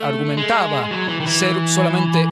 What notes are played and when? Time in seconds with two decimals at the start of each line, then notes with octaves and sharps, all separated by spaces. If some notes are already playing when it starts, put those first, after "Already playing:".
Already playing: A3
0.37 G#3
0.91 F#3
1.08 E3
1.20 D#3
1.26 E3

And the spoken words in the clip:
argumentaba ser solamente